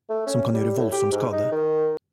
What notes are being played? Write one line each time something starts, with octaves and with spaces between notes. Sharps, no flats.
A3
C#4
G3
A2
G4
G#2
D#4
D#3